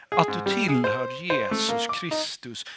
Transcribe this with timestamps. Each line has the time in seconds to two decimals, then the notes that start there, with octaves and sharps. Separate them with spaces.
0.12 G#4
0.28 G#2
0.46 G3
0.68 G#4
0.84 C5
1.30 C5
1.51 A3
1.69 A#3
1.89 D6
2.11 D#4